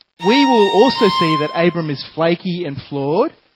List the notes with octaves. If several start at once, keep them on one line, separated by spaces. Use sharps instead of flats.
A#5
A#5
C6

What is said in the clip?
we will also see that Abram is flaky and flawed,